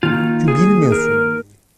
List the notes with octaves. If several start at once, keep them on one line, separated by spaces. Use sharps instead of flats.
D#3 A#3 D#4 F4
G#4
A#4